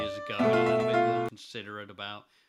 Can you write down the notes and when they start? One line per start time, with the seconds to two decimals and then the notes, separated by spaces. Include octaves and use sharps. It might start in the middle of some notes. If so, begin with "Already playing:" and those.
Already playing: D5
0.39 B2 A3 E5
0.53 F4 F5
0.66 E5
0.80 E5
0.93 F4 F5